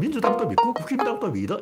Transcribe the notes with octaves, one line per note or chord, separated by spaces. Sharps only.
A#3 B3 F4
A#4 A#5
D#5
G#4 G#5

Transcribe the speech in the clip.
민주당도 믿고 국힘당도 믿어.